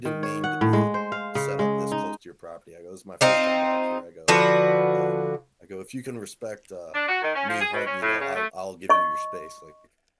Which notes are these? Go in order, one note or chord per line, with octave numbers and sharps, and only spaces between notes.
D#3
C#5
F#5
A2
G#3
C5
F5
C#3
G#3
D#4
C4 D#4 F4
D3 F3 F#4 B4
D4
F#4
D#3
C#4
F3
G#4
B2
C#4
A2
C#3
A3
D#5 C#6